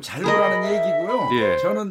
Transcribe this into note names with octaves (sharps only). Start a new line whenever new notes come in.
G#4 A#4 D#5 B5
E5
B5
C5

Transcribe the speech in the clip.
잘 보라는 얘기고요. 예. 저는